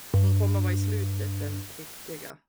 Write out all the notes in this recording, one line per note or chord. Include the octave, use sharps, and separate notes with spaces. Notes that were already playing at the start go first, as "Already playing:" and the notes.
G2